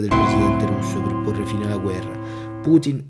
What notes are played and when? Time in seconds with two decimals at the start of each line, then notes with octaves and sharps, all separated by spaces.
0.11 C#2 A2 F#3 C4 E4 C6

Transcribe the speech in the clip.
del presidente russo per porre fine alla guerra. Putin